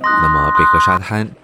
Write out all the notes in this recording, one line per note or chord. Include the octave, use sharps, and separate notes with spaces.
C6 D#6 F#6 A#6
C6 D#6 F#6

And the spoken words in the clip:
那么贝壳沙滩、